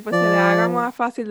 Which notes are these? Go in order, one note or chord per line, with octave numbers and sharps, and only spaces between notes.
F3 D5